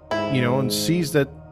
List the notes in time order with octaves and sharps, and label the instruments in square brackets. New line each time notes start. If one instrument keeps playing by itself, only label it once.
[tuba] G#2 [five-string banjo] E4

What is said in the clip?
you know and sees that